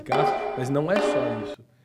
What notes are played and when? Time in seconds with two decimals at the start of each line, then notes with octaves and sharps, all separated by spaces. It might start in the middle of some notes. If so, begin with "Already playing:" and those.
0.12 G#4 E5 G5
0.96 D4 G#4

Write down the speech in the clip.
o CICAF, mas não é só isso.